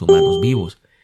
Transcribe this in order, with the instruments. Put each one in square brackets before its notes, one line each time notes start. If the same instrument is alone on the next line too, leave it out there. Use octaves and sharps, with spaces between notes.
[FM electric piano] G4